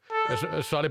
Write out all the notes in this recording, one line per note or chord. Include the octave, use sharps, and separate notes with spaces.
A4